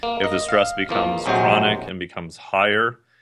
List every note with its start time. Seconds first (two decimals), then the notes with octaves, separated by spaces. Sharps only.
0.03 A#3
0.24 D#5
0.49 F5
0.89 E2 F3 A#3
1.26 A#1 C3 F#3 G#3 C5 G5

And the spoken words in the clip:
if the stress becomes chronic and becomes higher,